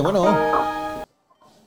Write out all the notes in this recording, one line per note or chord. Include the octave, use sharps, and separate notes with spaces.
D#4 A#4 D#5 G#5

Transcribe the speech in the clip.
Bueno.